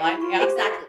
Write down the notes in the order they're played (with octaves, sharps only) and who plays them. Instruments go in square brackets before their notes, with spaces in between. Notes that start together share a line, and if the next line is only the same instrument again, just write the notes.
[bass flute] E4 [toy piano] C#6
[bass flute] F4 [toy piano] C#6
[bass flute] G4 [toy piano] C5
[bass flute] A4 [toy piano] F5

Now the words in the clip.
timeline. Yeah. Exactly.